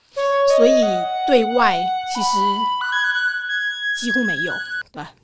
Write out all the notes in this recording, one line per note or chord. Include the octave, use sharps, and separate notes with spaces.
C#5
D#5
F#5
F#5
B5
F#6
G#6
F#6
F#6
G#6
F#6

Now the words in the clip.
所以对外其实几乎没有，对，